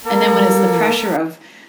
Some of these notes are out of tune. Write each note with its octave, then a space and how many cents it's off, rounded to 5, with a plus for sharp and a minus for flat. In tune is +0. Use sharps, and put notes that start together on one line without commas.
A#3 +20 A4 +45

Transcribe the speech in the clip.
And then when it's the mm. pressure of